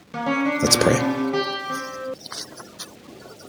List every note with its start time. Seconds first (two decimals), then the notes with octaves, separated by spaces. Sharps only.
0.14 A#3
0.26 C#4
0.45 D4
0.67 A#2
1.00 C3
1.33 G4
1.70 C4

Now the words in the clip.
Let's pray.